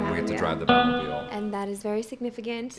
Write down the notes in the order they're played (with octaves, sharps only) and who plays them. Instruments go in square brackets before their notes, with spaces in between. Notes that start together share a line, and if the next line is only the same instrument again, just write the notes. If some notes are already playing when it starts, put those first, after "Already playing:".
Already playing: [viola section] G#3 B3 E4
[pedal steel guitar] B3